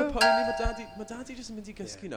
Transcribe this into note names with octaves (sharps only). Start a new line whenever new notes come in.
E5 G5 A#5 F6 G6 G#6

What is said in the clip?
o poeni, mae dadi, ma dadi jyst yn mynd i gysgu yeah.